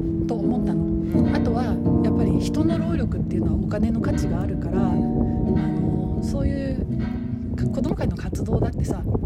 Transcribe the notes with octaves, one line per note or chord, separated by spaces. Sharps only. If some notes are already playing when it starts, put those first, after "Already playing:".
Already playing: E3 G#3 C4 E4
E3 G#3 C4 E4
F2 D3 F3 A#3
F2 D3 F3 A#3
G#2 E3 A3
G#2 E3 A3
D#2 D3 F#3
D#2 D3 F#3
D#3 F#3 A3
D#3 F#3 A3
B2 F#3 A3
B2 F#3 A3